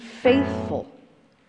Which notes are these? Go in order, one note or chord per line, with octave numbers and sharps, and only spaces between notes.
F#2 A2 B3 C#4